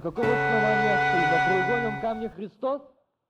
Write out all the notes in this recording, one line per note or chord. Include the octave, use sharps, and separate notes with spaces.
C#3 A4 B4 F#5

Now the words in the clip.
каком основании я стою? На краеугольном камне Христос?